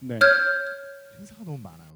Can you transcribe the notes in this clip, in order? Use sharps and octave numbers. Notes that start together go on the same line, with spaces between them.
C#5 F6 G6 G#6